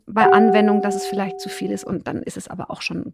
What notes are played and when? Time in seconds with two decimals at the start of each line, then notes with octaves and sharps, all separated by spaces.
0.21 G4 F#5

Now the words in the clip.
bei Anwendung, dass es vielleicht zu viel ist und dann ist es aber auch schon